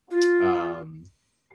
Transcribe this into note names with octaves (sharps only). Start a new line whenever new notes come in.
F4